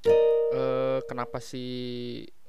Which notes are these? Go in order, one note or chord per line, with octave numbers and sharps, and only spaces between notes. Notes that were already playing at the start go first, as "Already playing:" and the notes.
A#4 D5 D#5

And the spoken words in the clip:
uh, kenapa si